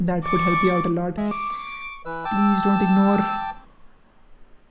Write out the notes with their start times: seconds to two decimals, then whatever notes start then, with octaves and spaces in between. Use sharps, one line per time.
0.24 D5 C#6 D6
1.17 G#3 E5
1.31 C#6 D6
2.05 E3 B4 E6
2.25 G5 A5 D6 E6